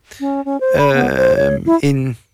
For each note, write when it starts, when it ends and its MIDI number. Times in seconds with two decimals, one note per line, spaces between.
0.20 0.43 61
0.45 0.59 61
0.61 0.76 72
0.79 0.90 83
0.94 1.08 59
1.17 1.34 72
1.36 1.55 73
1.66 1.76 64